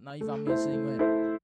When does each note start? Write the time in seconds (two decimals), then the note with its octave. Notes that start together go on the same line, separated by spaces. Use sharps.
0.21 A3
0.47 E4 A4 C5 E5
0.73 A3
0.99 E4 A4 C5 E5